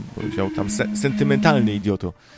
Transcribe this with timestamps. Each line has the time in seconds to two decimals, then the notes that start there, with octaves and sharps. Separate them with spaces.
0.19 D#4
0.30 E4
0.42 D#4
0.53 D#4
0.64 G#3
1.09 G#3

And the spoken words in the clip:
powiedział tam se, sentymentalny idioto.